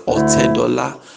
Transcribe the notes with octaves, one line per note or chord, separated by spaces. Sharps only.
D2 D3 A3 E4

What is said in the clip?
Otedola